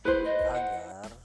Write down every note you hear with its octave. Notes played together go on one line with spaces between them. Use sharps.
E4 B4 C5
D#5
F#5